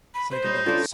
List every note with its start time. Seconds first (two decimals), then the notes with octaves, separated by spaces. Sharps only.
0.14 B5
0.31 B4 C5
0.44 G3 D#4 C#5
0.66 C#3 D4 F4 A4 C5 D5